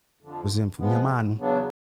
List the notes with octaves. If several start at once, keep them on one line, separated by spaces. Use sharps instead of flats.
F2 D3 F3
F3 G#3 B3
E2 C#3 F#3 B3 D4